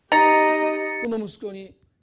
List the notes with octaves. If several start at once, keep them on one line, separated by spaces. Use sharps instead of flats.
D#4 G4 D#5 A#5 A6 C#7